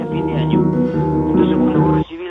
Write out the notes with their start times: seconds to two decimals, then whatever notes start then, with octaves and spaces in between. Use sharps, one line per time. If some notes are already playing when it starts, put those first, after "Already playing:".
Already playing: D#3 F#3 A#3
0.11 D#2
0.32 D#3
0.53 F#3
0.73 B3
0.94 D#2
1.13 D#3
1.34 F#3
1.55 B3
1.74 D#2